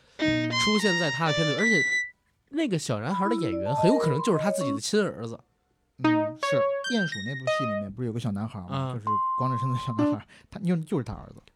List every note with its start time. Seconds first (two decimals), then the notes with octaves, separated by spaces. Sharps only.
0.19 D#4
0.53 C6
0.82 A#5
1.27 D5
1.61 B6
3.11 B5
3.25 E4
3.38 E4
3.52 D5
3.66 A5
3.77 D#5
3.92 A#4
4.03 B5
4.18 C6
4.33 D#5
4.46 C#5
4.61 C#4
6.04 D#4
6.43 C#5
6.84 G6
7.12 A#6
7.47 D#5
9.07 C6
9.99 D4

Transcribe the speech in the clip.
嗯，出现在他的片子里，而且那个小男孩的演员很有可能就是他自己的亲儿子。嗯，是鼹鼠那部戏里面不是有个小男孩吗？啊就是光着身子的小男孩，他就就是他儿子。